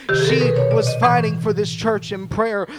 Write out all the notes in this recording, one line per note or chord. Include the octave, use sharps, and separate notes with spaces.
C3 D#3 G4
G#4
A4
A#4
B2 B4
C#5
A#2 D5
D#5
A2 E3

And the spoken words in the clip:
she was fighting for this church in prayer